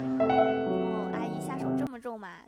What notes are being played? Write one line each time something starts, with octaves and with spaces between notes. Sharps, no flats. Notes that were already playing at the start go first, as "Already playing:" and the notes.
Already playing: C3
A3 E5
F#5
E5
F#3
D#3
C3